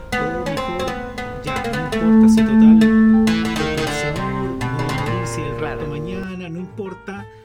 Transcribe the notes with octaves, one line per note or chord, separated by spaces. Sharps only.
B3
C#4
C4
C4
B3
B3
C4
B3
A#3
B3
A3
A3
A3
E3
E3
D#3
D#3
D3
C3
B2
C#3
C3
B2
A#2